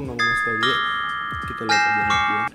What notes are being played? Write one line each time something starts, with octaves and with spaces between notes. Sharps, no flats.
D#6 G#6 A6 C7
D6 E6 F6 A#6 G7
G#5 F6 G6 A#6 C7 E7
C#6 D6 F6 C7 C#7